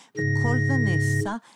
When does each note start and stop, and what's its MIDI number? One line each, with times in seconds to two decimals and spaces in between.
0.17 1.20 44
0.17 1.20 49
0.17 1.20 94